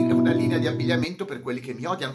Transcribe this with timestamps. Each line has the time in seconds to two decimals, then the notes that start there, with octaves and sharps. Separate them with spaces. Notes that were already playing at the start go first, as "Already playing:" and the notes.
Already playing: B2 E4
0.11 B2
0.28 B2
0.45 B2
0.63 B2
0.80 B2